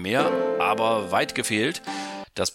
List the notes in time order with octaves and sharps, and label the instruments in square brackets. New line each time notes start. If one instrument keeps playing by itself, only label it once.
[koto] A#2 F3 A3 [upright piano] C4
[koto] G3 D4 G4